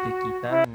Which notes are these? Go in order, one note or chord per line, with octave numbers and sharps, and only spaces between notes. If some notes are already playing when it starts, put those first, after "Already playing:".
Already playing: F#4
E4